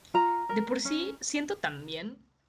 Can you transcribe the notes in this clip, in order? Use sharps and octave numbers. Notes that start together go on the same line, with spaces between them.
F4 A#5
A#4
C#4